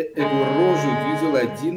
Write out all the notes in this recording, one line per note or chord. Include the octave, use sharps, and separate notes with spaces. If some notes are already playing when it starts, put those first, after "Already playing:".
D3 G#3